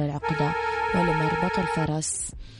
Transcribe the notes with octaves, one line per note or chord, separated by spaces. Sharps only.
A4 A#4 G#5